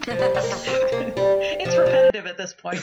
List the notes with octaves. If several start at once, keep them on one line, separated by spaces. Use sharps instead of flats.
F3
G3
G3
A#3
C4
A#3
G3
F3
G3
F3